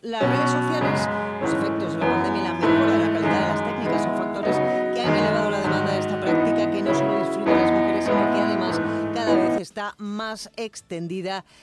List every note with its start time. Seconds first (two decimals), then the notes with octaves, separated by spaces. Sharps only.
0.21 B2 F#3 C#4
0.81 F#2 C#3 G#3
1.41 G#2 E3 A3 C#4
2.02 F#2 E3 B3
2.62 G#2 E3 A3 E4
3.22 F#2 D#3 G#3
3.83 D#3 G#3 B3 E4
4.43 C#3 F#3 B3 D#4
5.04 F#2 D#3 G#3
5.64 G#2 D#3 F#3
6.24 G#2 E3 B3 D#4
6.86 C#3 F#3 C#4 E4
7.46 F#2 E3 B3 D#4
8.06 A2 G#3 B3 E4
8.67 G#2 E3 A3
9.27 A2 E3 B3 D#4